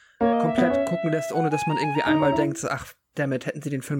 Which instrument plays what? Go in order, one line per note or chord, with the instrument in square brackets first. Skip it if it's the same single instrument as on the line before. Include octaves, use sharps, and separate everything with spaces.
[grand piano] A#3 [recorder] C#5
[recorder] D#5
E5
[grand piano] B3
C#4
[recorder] F#5
G#5
A#5
G#5
A#5
[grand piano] D#4
C#4
E4